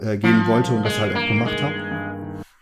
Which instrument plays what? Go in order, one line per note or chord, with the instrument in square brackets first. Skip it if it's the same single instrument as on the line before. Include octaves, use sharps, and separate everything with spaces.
[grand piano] G2 [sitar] F3
[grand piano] G2
A#3
D#3
[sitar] G#3 [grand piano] A#3
[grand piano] A#3
[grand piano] G2 [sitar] A#3
[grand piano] D#3
[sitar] G#3 [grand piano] A#3
[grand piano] G2
A#3
G2
A#3
D#3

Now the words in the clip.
äh, gehen wollte und das halt auch gemacht habe.